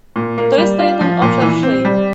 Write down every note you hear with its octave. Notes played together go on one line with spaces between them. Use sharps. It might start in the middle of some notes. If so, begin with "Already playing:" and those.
A#2
A#3
G3
F4
F3
A#2
E3
C4
G3